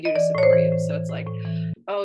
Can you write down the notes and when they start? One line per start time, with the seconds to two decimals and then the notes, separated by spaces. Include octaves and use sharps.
0.05 D#5
0.15 E3 D5
0.35 A2 C#5
0.43 C5
0.53 E3
0.72 A2
0.90 E3
1.09 A2
1.27 A2
1.45 E3